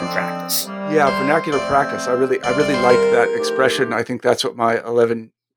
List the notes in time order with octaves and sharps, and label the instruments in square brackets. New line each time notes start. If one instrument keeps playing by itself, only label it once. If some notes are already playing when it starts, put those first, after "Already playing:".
Already playing: [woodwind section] D3 F3 C4 D#4 [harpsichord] D5
[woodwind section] C3 G3 A#3
[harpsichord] C5
[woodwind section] F3 A3 C4 [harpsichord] D5
[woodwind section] C3 G3 C4 F4 [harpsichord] D5
[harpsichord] D5
C5
A#4
[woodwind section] A2 F3 A3 D#4 G4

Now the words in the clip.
from practice. Yeah, vernacular practice. I really, I really like that expression. I think that's what my 11